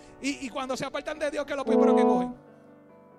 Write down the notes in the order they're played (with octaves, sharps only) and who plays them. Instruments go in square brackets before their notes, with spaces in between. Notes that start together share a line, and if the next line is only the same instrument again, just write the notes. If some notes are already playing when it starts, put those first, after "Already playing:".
[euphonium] A3 [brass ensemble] B3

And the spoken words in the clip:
Y, y cuando se apartan de Dios, que es lo primero que cogen?